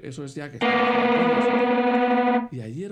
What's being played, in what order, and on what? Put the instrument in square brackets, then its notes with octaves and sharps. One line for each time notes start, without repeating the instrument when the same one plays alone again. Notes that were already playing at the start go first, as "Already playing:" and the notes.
[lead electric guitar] A#3 B3